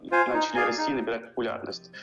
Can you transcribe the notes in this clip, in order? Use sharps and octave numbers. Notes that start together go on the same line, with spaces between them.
F4 C5 F5 G#5
D#4
G#4 D5 F5 G#5
D#4